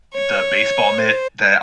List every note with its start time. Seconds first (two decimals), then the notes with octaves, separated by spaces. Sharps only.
0.14 C#5
0.98 C5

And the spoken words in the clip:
the baseball mitt that